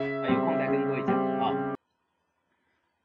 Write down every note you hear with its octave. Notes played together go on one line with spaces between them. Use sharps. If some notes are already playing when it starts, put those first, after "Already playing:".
Already playing: C#3 E5
G3 C4
C#3
G3 C4
C#3